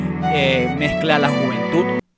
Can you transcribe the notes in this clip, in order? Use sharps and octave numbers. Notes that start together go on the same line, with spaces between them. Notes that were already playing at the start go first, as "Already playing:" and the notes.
Already playing: E2 D3 F#3
F#5
F#5
E5
A2 F#3 B3 D5